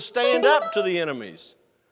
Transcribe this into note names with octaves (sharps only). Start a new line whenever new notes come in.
C#5
E4
G#4
D5
E5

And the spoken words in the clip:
stand up to the enemies.